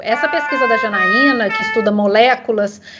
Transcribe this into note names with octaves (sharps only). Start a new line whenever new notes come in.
D4
C5
D#5
A4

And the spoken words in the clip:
Essa pesquisa da Janaína, que estuda moléculas,